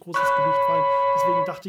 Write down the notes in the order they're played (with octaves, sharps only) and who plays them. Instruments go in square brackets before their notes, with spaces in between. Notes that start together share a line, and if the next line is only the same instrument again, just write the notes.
[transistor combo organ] C#5 B5 [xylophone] C#6 F#6